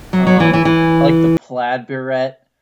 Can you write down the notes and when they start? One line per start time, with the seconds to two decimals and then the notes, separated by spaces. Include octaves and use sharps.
0.13 F#3
0.27 F#3
0.40 E3
0.53 E3
0.65 E3